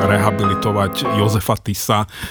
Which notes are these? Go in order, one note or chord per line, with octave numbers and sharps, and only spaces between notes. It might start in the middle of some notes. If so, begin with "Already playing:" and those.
Already playing: E3 G#3 C4
D#6
E3 C4 C#6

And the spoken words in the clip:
rehabilitovať Jozefa Tisa